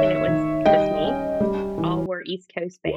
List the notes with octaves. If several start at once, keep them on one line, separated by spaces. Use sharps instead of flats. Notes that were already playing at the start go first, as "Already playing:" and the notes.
Already playing: D#3 C#5 E5
D#3
G3 D#5 G5
C#4
G3
E3